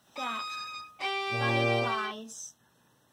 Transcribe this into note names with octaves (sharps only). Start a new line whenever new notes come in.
D#6
G4 G5
A#2